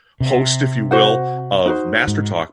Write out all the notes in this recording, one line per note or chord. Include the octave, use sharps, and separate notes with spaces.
C3
F#4 C5 F#5
D#4 F#4 C5
G#2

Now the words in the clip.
host, if you will, of MasterTalk,